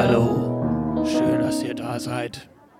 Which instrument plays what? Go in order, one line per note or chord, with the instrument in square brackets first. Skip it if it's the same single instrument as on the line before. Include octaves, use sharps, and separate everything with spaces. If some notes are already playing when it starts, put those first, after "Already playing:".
Already playing: [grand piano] E1 [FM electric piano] B4 C#5 D#5 E5
[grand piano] B2 [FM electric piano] F#4 A#4
[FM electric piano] E4 G#4
[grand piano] B3
D#2
E4
[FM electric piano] B3 D#4
[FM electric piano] B3 [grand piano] D#4
[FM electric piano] C#4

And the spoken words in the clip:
hallo. Schön, dass ihr da seid.